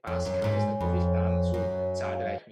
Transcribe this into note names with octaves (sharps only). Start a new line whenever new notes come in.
F2 C#5
F#2
C#5
G#2
G#5
F2 B5
C#5
C#5
F#2 C#5
C#5
F5